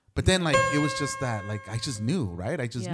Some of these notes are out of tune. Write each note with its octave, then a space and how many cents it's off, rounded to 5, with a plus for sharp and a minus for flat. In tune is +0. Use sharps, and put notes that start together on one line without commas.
C5 +45